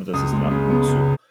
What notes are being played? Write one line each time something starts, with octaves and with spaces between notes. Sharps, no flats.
C#2 D#6
G#3
C#3
B3
C#2